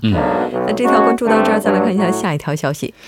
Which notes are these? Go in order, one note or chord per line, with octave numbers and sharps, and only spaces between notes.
B1 G#2 F#3 A#3 B3 D4
B1
G#3 A#3 C#4 F#4
G2 D3 G3 A3 C4
G2 F#3
A2 F#3